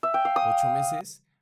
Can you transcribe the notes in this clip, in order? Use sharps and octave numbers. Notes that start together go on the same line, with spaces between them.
E5
G5
F5
D#6